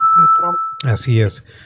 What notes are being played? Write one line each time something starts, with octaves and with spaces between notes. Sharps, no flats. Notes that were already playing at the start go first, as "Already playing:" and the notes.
Already playing: E6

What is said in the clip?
De Trump. Así es.